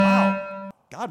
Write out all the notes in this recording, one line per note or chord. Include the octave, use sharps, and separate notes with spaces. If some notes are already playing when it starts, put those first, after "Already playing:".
Already playing: G3